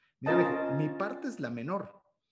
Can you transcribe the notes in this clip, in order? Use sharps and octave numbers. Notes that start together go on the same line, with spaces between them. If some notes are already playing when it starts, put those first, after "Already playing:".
C#4 F4 A#4 D#5 A5